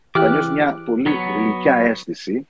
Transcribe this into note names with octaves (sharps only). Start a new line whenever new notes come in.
E3 G4 G#4 D6 F6 F#6
F#3 B3 C#5